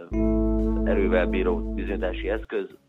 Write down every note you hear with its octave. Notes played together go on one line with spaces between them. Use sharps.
G#1 A3 E4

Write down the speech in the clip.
erővel bíró bizonyítási eszköz,